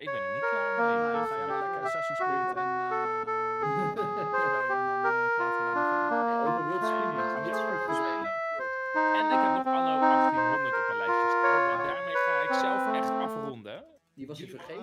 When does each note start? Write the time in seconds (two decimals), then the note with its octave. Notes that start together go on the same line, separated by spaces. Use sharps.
0.07 C#5
0.42 A#4
0.78 A#3
1.14 A4
1.49 G4
1.85 E5
2.20 F#4
2.56 F#4
2.91 A4
3.27 A4
3.62 G#4
3.97 G#4
4.33 C5
4.69 G4
5.04 A#4
5.40 F4
5.75 D4
6.11 A#3
6.46 F4
6.82 A3
7.18 C5
7.52 G#4
7.88 E4
8.24 E5
8.59 C5
8.95 D#4
9.31 C4
9.65 C4
10.01 D#4
10.37 C5
10.73 A#4
11.08 F4
11.43 C#5
11.79 C#5
12.15 B4
12.50 C4
12.86 A3